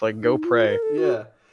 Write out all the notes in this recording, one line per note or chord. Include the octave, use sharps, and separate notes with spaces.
D#4
F4
A#4
A4
F#4